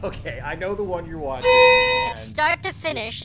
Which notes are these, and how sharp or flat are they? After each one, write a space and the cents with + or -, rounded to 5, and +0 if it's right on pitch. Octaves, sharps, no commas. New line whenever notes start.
B4 +35 A#5 +0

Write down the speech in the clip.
Okay, I know the one you're watching, and It's start to finish.